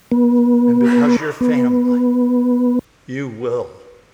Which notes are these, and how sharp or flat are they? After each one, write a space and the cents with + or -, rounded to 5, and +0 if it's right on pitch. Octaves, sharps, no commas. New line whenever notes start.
B3 -40
B3 -5